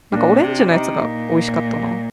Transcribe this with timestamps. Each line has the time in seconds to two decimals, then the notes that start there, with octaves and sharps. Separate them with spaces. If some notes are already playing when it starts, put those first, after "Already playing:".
0.12 A#2 D4
0.42 C3
0.71 C3 D#4
1.01 A#2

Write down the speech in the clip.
なんかオレンジのやつが美味しかったな。